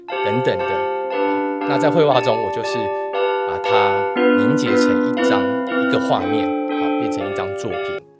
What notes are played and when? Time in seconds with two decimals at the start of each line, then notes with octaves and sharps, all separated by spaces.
0.08 G4 C5 F5 A5
0.59 G4 C5 F5 A5
1.10 D4 G4 B4 F5 A5
1.61 D4 G4 B4 F5 A5
2.11 G4 D5 A5
2.63 G4 D5 A5
3.13 G4 B4 F5 A5
3.64 G4 B4 F5 A5
4.16 B3 D4 F4 B4
4.66 B3 D4 F4 B4
5.17 C4 E4 B4 F5
5.67 C4 E4 B4 F5
6.19 D4 A4 C5 G5
6.69 D4 A4 C5 G5
7.20 G4 D5 F5
7.70 G4 D5 F5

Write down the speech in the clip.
等等的。好，那在绘画中，我就是把它凝结成一张一个画面，好，变成一张作品。